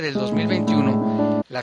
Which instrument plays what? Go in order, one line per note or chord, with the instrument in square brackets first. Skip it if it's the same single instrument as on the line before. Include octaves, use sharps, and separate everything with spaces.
[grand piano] G#3
A2
D4
A2
G#3
A2
D4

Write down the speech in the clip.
del 2021 la